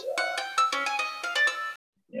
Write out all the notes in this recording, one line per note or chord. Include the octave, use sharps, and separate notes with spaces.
F#5
G5
E6
C#4
G#5
D#5
F5
D5
E6